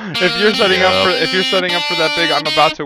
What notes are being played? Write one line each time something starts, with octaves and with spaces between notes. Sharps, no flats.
A#3
C4
D4
D#4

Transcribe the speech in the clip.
if you're setting up for if you're setting up for that big I'm about to